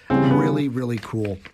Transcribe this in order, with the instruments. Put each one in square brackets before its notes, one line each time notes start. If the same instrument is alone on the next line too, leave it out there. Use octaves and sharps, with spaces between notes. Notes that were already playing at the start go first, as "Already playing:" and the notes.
[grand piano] C#3 E3 G3 [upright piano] C4
[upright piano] B3